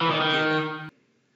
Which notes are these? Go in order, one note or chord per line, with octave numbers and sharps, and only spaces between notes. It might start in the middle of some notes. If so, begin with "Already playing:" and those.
E3
D#3
D#3